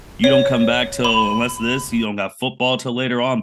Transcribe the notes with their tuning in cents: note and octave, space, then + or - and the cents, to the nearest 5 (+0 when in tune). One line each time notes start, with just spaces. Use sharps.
C#5 +5
B5 +25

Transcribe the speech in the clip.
you don't come back till unless this, you don't got football till later on.